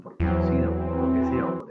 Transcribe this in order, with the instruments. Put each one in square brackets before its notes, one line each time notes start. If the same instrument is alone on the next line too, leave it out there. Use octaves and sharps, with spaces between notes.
[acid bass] E2 [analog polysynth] E3 F#3 C4